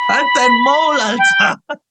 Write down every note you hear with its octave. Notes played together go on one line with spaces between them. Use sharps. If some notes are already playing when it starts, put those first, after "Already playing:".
Already playing: B5
G5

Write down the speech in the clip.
Halt dein Maul, Alter.